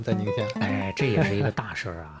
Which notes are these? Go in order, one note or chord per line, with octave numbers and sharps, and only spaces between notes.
F#3
B4
C5
A3
C4
A#5
G#4
G3